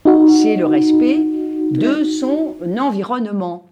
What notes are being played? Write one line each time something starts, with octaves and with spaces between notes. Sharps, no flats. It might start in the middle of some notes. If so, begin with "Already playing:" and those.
D#4 F#4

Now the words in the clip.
c'est le respect de son environnement.